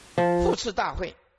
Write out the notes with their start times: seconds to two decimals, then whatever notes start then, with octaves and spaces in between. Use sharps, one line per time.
0.18 F3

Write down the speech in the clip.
复次大会。